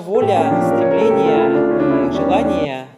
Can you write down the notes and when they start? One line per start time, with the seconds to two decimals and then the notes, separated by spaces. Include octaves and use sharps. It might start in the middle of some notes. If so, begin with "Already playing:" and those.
0.15 A4
0.21 A2 G4
0.36 A#3 C#4
0.51 F3 D4
0.61 F3 C#4
0.71 A#4
0.81 C#3 C#5
0.91 A#4
0.96 A3
1.01 A4
1.11 C#3 G4
1.25 A3 F4
1.35 E4
1.40 C#3 F4
1.55 D2 D4
1.70 D2 C#4
1.80 C#3 D4
1.90 E4
2.00 E2 D4
2.14 G3 C#4
2.29 E2 D4
2.45 D4